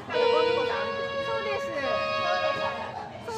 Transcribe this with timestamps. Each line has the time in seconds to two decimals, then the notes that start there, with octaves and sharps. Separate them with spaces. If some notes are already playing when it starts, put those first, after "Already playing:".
0.11 A#4 B4
0.73 C#5
1.81 C#5 D#5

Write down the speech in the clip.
あのボビコさんって言ってる。そうです。そうです。